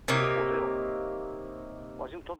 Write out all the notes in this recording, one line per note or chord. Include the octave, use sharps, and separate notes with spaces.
C3 A#3 D#4 C#5